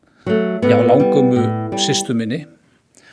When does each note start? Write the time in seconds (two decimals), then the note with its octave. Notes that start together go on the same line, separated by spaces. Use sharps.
0.26 F#3 A3
0.62 A2 B3
1.00 G3
1.36 A2
1.72 G3